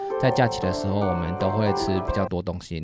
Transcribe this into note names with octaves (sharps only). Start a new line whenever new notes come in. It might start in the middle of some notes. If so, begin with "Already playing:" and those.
Already playing: G4
A4 C5
F#3
D4 C5 E5
F#3 D5 F#5
F#3 C5 E5
G4 B4
E4
E5
D5
C5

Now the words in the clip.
在假期的时候，我们都会吃比较多东西。